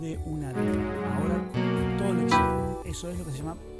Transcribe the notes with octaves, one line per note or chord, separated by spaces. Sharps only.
G#2 F#3 G#3
B2 F#3 A#3
E4 G4 B4